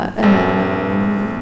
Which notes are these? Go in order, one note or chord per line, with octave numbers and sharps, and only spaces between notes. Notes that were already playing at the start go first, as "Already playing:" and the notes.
A#1 C4 A4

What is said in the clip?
eh,